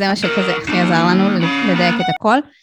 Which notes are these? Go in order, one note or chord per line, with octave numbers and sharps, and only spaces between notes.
E4 A#4
A#3 D#4
C#4 B5
A#3 B5
F#5